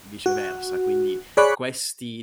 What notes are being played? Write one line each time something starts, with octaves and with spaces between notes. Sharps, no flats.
F#4
G#4 C#5 D5 B5 C#6 F#6